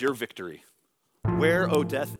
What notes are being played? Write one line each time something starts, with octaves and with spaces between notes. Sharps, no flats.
A2 F3